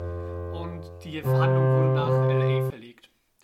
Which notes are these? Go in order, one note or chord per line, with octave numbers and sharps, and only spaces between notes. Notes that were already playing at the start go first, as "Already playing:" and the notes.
Already playing: F2
C3
C3